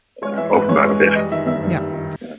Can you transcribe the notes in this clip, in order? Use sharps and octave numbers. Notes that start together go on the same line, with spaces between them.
G#3 C#5
E3 E5
G#2 B4
C#4 C#5
G#3
E3
G3 D#5
D#3 E5
G2 E5
G2
G3
D#3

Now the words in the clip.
openbare weg. ja. ja.